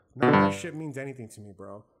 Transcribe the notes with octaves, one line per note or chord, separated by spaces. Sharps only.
B2
D3
G2